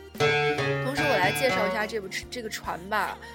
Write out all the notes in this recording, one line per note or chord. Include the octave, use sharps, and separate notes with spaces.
D3
C#3
D3
D3
F#3